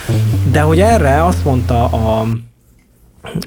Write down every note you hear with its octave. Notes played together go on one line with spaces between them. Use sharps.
A#2
A2
G2
F#2
F2
E2
F2
E2